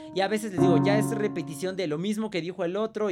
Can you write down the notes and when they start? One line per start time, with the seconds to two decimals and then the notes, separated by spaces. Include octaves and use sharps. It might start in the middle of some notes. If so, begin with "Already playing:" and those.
Already playing: D#4
0.58 C#3 F#3 C#4 F4